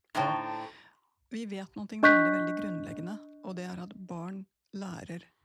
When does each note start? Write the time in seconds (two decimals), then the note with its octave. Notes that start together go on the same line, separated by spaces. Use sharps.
0.15 A2 D3 D#4 C5 G5
2.03 D4 D#5 C#6 F#6 G6 B6